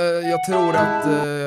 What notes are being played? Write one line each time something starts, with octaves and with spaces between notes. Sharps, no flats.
F#5
G4 E5 A5
G#3 E4 A5 F#6
D4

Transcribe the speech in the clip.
jag tror att uh,